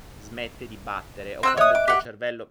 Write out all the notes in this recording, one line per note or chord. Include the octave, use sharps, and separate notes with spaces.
C4 E6 F#6
C#5 D#5 E5 D#6 F#6
D6
G4 F#5